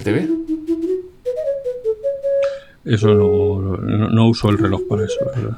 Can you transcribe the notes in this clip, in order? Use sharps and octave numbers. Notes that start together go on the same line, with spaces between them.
E4
D#4
E4
D#4
E4
E4
F#4
B4
D#5
C#5
B4
A4
C#5
C#5
G#4
D#4
E4
F#4
G#4
A4
B4
C#5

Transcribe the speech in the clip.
TV. Eso no, no, uso el reloj para eso, la verdad.